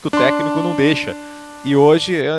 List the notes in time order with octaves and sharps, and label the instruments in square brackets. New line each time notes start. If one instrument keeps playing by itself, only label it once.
[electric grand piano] D4 C6